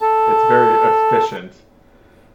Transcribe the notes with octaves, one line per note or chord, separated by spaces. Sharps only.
A4 A5